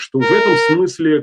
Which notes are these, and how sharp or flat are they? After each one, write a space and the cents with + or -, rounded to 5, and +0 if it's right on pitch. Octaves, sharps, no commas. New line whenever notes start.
A#4 -10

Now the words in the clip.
что в этом смысле